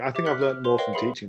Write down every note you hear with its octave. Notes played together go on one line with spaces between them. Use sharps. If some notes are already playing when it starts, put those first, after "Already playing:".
G4 E5 D6
F6 F#6 B6 C#7 F#7 G7
F6
C5 C6 F7
A#4 B4 C#5 D#5 F5 G5
G#4 E5 B5 C6 C7 C#7